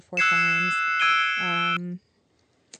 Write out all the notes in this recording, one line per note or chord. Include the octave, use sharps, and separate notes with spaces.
E6 F#6 G#6 C7 C#7 E7
E6 G#6 D7 D#7 G7